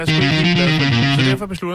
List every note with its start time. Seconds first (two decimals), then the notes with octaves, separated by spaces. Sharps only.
0.08 D#3
0.21 C#3
0.31 D#3
0.44 F3
0.55 F3
0.67 D#3
0.79 C#3
0.91 A#2
1.02 C#3
1.19 C3